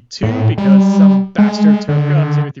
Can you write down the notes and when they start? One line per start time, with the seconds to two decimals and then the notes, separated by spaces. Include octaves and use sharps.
0.23 A2
0.58 G3
1.38 G#3
1.89 D3